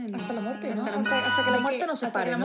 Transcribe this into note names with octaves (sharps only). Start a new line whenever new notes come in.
G#3
G#2 D#5 B5 F#6